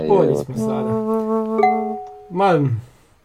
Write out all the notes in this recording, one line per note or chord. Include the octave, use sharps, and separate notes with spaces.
A3
G#4 F#5